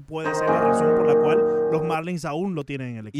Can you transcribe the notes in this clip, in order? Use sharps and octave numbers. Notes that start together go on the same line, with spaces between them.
D#3 D#4 C5
F#2 A#2 G#4 G#5